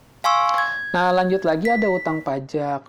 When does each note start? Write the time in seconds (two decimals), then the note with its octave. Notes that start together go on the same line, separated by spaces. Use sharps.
0.24 F5 G#5 C6 C#6 E6
0.58 G#6
1.65 B6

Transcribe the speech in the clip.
Nah, lanjut lagi ada utang pajak.